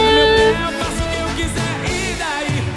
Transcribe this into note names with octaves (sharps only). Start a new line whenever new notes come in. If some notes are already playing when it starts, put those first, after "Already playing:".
Already playing: A4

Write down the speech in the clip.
do meu pé Eu faço o que eu quiser, e daí?